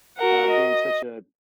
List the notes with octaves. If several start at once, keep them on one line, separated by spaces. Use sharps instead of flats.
F#4 A#4 F#5
D#5